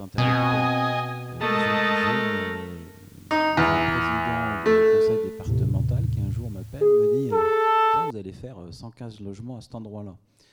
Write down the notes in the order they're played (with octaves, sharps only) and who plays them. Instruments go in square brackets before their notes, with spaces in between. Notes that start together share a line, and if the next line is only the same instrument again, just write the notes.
[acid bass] B2 [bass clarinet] C4 [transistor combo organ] D#5 G#5
[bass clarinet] G#3 [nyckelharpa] A3 A#4 [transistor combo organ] D#5 A5
[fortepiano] D#4
E2
A3
[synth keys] D#2 A2 C3
G#4
[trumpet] A4